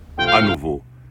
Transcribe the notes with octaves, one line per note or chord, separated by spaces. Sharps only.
F2 C3 A3 C4 F4 G5
F5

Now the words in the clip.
à nouveau